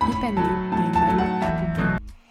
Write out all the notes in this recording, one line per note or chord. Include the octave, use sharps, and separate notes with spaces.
A2 B5
F#3 A3 A5
A2 A5
A5
F#3 A3
F#5
E2 E5
B2 F#3 A3